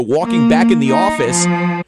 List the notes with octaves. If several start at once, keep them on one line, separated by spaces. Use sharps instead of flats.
A#3
D#4
F3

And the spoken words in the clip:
walking back in the office,